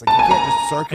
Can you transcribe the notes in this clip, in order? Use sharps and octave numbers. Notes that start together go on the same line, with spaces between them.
A5
G#5
A#5